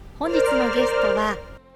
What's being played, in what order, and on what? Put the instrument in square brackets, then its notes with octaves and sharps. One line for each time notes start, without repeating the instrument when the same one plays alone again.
[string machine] A#4 C5 D5 F6